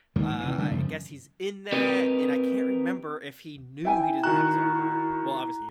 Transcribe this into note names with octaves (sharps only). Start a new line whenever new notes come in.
D#2 G#2 D#3 G3
D#3
F1 E3
D3 G3 A3
F#2 C#3 F3
C4 G4 A#4 B4 D#5
E4 E5 G5 G#5
D#3 F#4 A#5 F#6